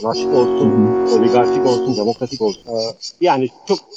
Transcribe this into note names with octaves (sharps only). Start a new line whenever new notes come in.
A#3 C#4 E4 F#4